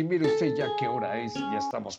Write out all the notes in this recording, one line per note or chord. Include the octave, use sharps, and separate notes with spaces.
A4
G#4
C#4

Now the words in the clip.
y mire usted ya qué hora es, ya estamos